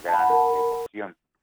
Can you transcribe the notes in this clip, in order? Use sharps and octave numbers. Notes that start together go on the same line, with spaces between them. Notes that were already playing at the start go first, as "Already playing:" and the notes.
A5
B5
F#5
B5
A#4